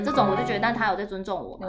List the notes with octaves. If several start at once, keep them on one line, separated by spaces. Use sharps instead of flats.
D#6
C#3 G#3 C#5 C#6
G#5
F#4 F#5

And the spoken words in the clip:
嗯、这种我就觉得，但他有在尊重我嘛。